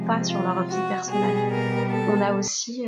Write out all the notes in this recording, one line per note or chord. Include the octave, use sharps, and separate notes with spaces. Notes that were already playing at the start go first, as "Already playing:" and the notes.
Already playing: C3 F3 G#3
F4
F#4
B2 G3 B3 G#4
A#4
A4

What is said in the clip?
pas sur leur vie personnelle. On a aussi